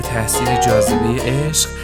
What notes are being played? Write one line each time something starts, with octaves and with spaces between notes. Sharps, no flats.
D3 G3
D4 G#4 C#5 F5
F#4 A#4 F#5 G#5
E4 C5 D5
A#3 B3 G#4 A4
E4 A#4 D5